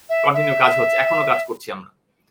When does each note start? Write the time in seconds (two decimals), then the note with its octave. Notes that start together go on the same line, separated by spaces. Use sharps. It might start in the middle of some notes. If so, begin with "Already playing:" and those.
0.09 E5
0.34 E5